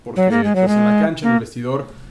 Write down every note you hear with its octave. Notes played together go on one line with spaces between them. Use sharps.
F#3
A#3
G#3
F#3
G#3
A#3